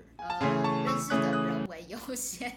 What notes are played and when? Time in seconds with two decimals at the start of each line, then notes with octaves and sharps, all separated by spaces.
0.19 G#5
0.30 A5
0.41 C#3 E3 A3 C#4 G#5 C6
0.64 A5 C#6
0.87 C#6 E6
1.10 C#3 E3 A3 C#4 D#6 F#6
1.33 D#6 F#6